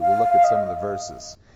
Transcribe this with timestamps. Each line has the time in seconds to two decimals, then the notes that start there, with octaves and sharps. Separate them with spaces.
0.01 F5
0.23 F5
0.44 D#5